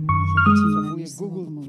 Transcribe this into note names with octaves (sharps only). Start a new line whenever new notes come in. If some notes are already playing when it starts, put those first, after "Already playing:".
Already playing: D#3
F#2 C#6
F6
G#3 D#6